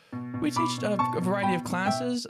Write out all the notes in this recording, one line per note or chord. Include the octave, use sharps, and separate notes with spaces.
B2
B2
B2 B5 D6
B2
B2 A5 C#6
B2
B2 G5 B5
B2
B2 E5 G5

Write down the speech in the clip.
we teach a, a variety of classes.